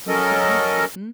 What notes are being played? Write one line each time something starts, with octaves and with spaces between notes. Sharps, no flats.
F#3 C#4 A4 A#4 D#5